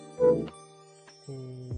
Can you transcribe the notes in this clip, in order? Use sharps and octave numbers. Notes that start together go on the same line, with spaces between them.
D#2 C#3 E3 A3 A4 B4